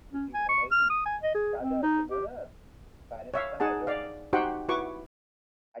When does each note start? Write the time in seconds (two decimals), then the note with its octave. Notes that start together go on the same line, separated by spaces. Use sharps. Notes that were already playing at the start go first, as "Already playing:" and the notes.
0.12 C#4
0.34 G#5
0.49 C#6
0.71 F6
0.90 D#6
1.06 G#5
1.22 D#5
1.34 G#4
1.61 C4
1.83 D#4
2.11 G4
3.34 C#5 E5 F5
3.60 D#4 G#4 F#5 A5
3.87 D5 F5
4.33 D#4 F#4 G4 C5 F#5 G5
4.68 E4 F#4 B4 C#6 D6